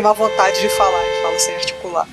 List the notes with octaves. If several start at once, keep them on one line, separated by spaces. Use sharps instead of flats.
A4 C5